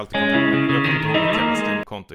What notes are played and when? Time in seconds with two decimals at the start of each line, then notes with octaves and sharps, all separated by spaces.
0.14 G#3 C#4
0.34 C#3 E4
0.54 C#3
0.69 C#3
0.84 D#3
1.00 D#3
1.14 E3 D#4
1.35 A#3
1.55 G#3